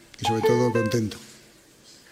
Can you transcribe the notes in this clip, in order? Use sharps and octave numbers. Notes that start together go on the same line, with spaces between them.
G#5
A4
C5